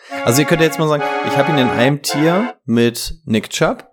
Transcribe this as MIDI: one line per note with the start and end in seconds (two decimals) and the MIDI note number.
0.11 0.80 61
0.11 0.80 73
0.11 0.80 77
0.98 1.89 61
0.98 1.89 62
0.98 1.89 68
0.98 1.89 78
0.98 1.89 80
2.09 2.49 64
2.09 2.49 69
2.09 2.49 72
2.09 2.49 77
2.09 2.49 78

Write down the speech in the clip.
Also ihr könnt jetzt mal sagen, ich habe ihn in einem Tier mit Nick Chubb.